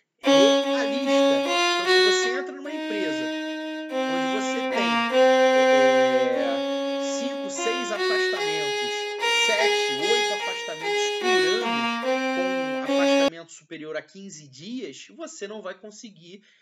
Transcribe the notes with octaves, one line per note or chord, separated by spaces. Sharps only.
C#4
C#4
C#4
F4
F#4
D#4
C4
A#3
C4
C#4
F4
F#4
G#4
A#4
G#4
G#4
A#4
G#4
F#4
A#3
C4
C#4